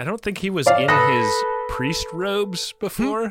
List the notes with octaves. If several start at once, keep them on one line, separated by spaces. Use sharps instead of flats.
C#5 D5 F5
A4 B4 D#6 F#6 A#6